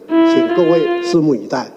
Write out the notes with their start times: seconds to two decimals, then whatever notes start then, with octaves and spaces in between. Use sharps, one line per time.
0.11 E4
0.53 F4